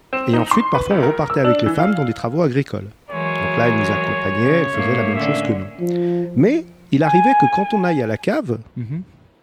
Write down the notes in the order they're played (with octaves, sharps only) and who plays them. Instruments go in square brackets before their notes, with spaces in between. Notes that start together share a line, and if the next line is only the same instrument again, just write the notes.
[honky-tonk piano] C4
D#4
C6
B4
C#2
A#4
E6
D4
E3
F5
[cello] E3 [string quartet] F#3 G#3 A#4 [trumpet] C#5
[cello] C#3
A2 A#3
[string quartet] D3 C#4 [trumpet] E5
[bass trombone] F3
[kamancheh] G#5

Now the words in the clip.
Et ensuite, parfois, on repartait avec les femmes dans des travaux agricoles. Donc là, elles nous accompagnaient, elles faisaient la même chose que nous. Mais il arrivait que quand on aille à la cave, Mhm.